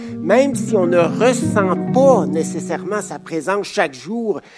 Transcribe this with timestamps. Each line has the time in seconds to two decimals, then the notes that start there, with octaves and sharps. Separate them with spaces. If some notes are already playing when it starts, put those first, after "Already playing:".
Already playing: A#3
0.08 A2 G3
0.53 C3 G3 A3
0.69 A#3
0.83 C4
0.98 C3 D#3 F#3 A#3
1.08 A3
1.12 A#3
1.27 A#3
1.42 A2 F#3 D#4
1.64 F#4
1.76 D#4
1.87 C3 D#3 F#3 F#4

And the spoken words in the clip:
même si on ne ressent pas nécessairement sa présence chaque jour.